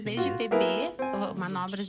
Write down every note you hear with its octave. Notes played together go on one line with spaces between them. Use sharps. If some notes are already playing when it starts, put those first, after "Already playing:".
F4 F#4
A#3 B3 E4 G#4 A#4 B4
C4 G#5